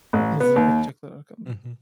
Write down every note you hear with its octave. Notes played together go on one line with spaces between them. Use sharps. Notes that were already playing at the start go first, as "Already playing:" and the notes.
A1
B3
D#2